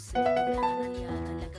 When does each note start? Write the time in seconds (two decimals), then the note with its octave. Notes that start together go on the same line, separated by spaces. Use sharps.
0.15 B3 F#5
0.26 E5
0.36 F#5
0.47 B3
0.58 B5
0.63 A5
0.77 B3
1.09 E2